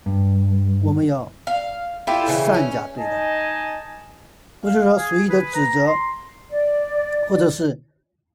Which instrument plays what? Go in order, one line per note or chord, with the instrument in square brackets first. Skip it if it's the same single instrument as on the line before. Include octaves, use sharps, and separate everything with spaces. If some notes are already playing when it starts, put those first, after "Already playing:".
[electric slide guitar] G2
[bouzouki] F5
E4 F4 G4 A4
C#3 E3
C#4
[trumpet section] D#4 D#5 G#5 A5
[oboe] F5
G#4
B4
A#5
C6
[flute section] D5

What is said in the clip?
我们要善加对待，不是说随意的指责，或者是